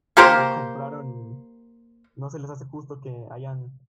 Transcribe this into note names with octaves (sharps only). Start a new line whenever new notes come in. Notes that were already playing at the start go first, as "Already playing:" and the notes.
A#3 G4 A#4 C5